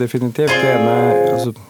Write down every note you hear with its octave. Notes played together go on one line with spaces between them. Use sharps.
C4 F4 G#4 D5
D5
C#5
C5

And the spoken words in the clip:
definitivt. Det ene, altså,